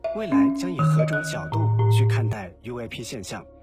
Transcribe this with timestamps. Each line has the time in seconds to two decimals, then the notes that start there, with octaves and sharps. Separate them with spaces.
0.04 E5
0.32 C#4
0.79 D#3
0.99 D#5
1.13 F#6
1.52 A2
1.80 A2